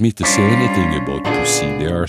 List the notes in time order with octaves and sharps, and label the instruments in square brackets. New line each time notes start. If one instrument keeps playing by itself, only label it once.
[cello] G3 F4 [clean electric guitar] C#4 D4 [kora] C5
[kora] A#2 D3 B3 [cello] G#4 D5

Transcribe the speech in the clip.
me to say anything about pussy? There are